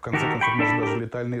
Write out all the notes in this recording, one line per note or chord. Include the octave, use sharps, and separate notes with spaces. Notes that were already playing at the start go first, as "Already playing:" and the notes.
D#3 F#4 G4 A4 A#4
G5 B5 C#6
D4 A4 A5 B5
G4 A#4